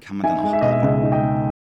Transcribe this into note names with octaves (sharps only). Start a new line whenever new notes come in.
D#4 E5 G#5
G#3
E5
B2 D#5
E5
C#2 E5
D#4
D#5 G5
G#3